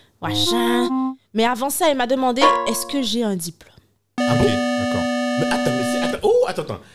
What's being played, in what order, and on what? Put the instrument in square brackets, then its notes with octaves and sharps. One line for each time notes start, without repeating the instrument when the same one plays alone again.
[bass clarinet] G#2
F4
C4
[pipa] A#3 F4 C#5 B5
[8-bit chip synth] B3 D5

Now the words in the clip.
Machin. Mais avant ça, elle m'a demandé, est-ce que j'ai un diplôme? Ah ok bon d'accord Mais attends, mais c'est. Attends, oh, attends, attends.